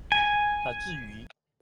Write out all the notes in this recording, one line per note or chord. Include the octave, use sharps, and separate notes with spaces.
G#5